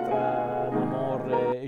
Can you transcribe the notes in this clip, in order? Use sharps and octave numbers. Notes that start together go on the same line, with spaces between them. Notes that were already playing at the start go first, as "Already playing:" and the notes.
Already playing: F1 D#2 D3 F4 F#4 F5 F#5
G#4 G#5
G#1 G#2 D#3 A#3 D#4
A#4 A#5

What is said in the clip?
tra Namor e